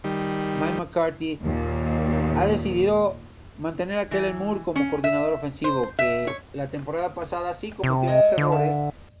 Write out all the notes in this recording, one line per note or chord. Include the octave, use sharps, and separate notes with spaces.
D#3 G3
D#2 A#2
E3
C#4
E5
C5
E5
C#5
C3
G#3 A3 D#5
D3
E5 F5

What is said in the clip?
Mike McCarthy, ha decidido mantener a Kellen Moore como coordinador ofensivo, que la temporada pasada sí cometió sus errores